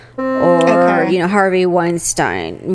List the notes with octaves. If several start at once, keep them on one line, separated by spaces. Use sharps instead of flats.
C4